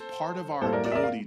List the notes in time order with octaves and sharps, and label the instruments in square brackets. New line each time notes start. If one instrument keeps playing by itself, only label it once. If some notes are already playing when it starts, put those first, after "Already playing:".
Already playing: [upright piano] A4 C5
A2 G3 A#3 A4 C5
A#4 D5
A#4 D5
E5
A#4 D5
F5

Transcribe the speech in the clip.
part of our ability